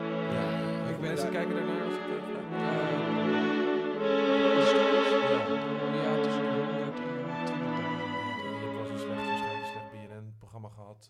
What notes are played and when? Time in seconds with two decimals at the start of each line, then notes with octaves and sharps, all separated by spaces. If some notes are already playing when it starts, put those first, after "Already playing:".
Already playing: E3 A3 C#4
1.01 F#3 A3 D4 A4
1.75 G#4
2.49 E3 A3 D4 F#4
3.24 F#4
3.97 G#3 C#4 A4
5.45 D3 A3 C#4
6.92 E3 B3 D4 B4
7.29 A5
7.66 B5
8.41 G#3 C#4
9.14 A5